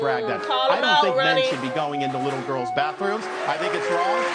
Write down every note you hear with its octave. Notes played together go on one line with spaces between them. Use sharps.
G#4
D#5
C#4
F#5
F#5
C5
C5
F#5
F#5
F#5
F4
F#5
F#4
F#4
F#4
D#5
G#4
C5
F4